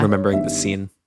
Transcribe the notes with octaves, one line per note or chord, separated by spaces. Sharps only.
C#5
G1 G2 D#3 E5